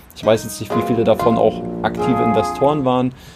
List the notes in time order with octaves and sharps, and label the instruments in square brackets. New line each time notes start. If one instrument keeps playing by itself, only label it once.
[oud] D#4
[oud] E3 F#3 C4 [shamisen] G#3 F4 [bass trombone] A#3
[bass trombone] A#1 [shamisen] F4
[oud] F3 C4 D4 [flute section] G#4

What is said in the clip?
Ich weiß jetzt nicht, wie viele davon auch aktive Investoren waren,